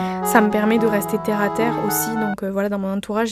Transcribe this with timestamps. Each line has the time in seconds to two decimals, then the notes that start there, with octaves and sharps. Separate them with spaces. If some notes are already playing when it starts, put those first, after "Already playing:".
Already playing: F#3
0.22 G#4
0.49 G#4
0.77 E3 E4
1.05 E4
1.32 G#4
1.60 D#3 A4
1.88 F#5
2.16 F#5